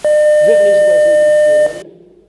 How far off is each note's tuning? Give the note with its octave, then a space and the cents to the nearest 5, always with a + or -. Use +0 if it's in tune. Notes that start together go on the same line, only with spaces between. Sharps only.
D5 +45